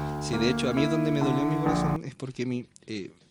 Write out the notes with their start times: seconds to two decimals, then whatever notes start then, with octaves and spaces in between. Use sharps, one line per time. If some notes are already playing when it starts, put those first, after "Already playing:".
Already playing: D2
0.33 A#3
0.77 E4
1.21 D3
1.66 A#1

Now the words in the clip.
sí, de hecho a mí donde me dolió mi corazón es porque mi, eh,